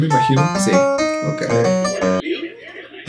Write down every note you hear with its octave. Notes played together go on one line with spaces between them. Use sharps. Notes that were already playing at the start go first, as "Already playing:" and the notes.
A4
F3
G3
C#4
D#4
A#2
F#3
D5
F#2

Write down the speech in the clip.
me imagino. Sí. Ok.